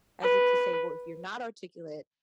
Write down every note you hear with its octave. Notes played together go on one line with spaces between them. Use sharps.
B4